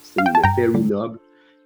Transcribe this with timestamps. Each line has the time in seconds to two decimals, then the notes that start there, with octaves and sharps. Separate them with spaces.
0.18 F5
0.26 G5
0.35 A5
0.44 G2 G5 A#5
0.74 D3 G3